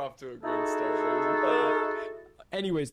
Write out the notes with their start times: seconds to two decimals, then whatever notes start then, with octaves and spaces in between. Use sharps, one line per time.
0.43 D#4 E4 F#4 G#4 A4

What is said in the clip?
off to a great start, ladies and gentlemen. Uh, anyways,